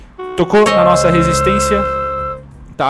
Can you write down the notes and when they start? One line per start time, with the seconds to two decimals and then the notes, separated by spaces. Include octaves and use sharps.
0.19 F#4
0.66 C#2 C5 C#5 D#5 G#5 E6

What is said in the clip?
Tocou na nossa resistência, tá?